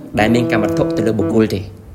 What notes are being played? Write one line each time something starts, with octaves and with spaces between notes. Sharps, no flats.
D3
E3
E3
A2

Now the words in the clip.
ដែលមានកម្មវត្ថុទៅលើបុគ្គលទេ